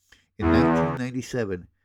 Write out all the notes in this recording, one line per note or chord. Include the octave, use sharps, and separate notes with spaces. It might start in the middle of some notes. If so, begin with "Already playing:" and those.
E2